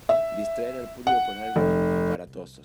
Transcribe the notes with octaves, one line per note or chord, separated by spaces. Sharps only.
E5
F#5
F1